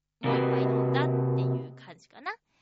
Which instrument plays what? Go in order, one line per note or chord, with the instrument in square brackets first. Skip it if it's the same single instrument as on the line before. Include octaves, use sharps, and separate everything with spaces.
[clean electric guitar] C3 A#3 F#4 G4 B4